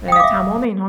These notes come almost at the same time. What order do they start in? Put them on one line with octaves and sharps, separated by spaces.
G5 D#6 F5 D6 E5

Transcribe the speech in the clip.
تمام اینها